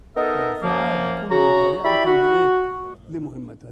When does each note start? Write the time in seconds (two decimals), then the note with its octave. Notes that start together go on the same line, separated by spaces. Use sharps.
0.17 B3 D#4 A4 A#4 D#5 E5
0.63 F#2 F3 A#3
1.30 C#3 F#4 A#5
1.85 E4 G4 D5 E5 B5
2.06 F#4